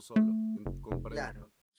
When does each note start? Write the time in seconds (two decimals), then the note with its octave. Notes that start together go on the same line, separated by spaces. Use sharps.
0.16 A3
0.66 F#1
0.91 F1